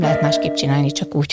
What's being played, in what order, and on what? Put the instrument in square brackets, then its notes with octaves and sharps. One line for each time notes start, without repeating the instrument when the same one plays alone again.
[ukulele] D4 A#4 D#5 E5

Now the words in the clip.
lehet másképp csinálni, csak úgy,